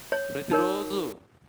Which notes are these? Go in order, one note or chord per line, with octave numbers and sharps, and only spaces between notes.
C#5
D#4 A#4 C#5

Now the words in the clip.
ప్రతిరోజు